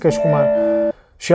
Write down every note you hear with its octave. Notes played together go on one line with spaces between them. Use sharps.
A3 D5
E5
D5
E4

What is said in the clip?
ca și, cum a, și